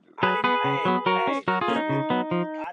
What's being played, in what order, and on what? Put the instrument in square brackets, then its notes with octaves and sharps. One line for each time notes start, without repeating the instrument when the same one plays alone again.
[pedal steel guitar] F#3 G#4 B4
B3 G#4 B4
C#3
F#3 B3
F#3 F#4 A#4
C#4
F#3 F#4 A#4
F4 G#4
A#3 C#4
D#4
C#3
F#3 B3
F3